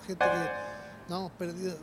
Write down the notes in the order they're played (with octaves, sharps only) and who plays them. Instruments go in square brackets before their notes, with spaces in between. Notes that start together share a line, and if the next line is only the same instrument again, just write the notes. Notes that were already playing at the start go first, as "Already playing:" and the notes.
[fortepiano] C5 D5 F#5 G#5